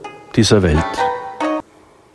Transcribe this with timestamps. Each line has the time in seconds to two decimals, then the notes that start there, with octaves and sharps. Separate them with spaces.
0.04 G#4
0.75 G3 A3 C#4 D4
0.98 B4 G5 A#5
1.40 D#4 F#4 C#5 D#5